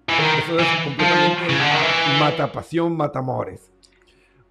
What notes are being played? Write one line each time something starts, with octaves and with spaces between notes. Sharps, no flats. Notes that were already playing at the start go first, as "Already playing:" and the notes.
E3
D#3
E3
F3
C#3
D3
D#3
E3